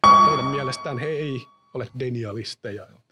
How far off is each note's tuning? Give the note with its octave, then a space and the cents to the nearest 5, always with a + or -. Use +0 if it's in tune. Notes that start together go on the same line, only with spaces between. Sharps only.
C#6 +25